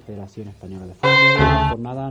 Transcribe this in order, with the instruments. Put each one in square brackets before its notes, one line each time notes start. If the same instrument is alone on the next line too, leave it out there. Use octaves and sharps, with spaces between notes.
[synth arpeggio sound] C#3 [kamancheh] C5
[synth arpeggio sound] D2 C#3 G#4 [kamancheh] A3